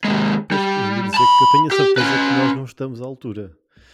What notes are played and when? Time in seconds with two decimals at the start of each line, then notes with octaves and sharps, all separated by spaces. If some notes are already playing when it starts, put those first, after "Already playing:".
0.05 D#2 G#3
0.52 G3
1.14 A5 B5
1.71 G4
1.98 C#4 B4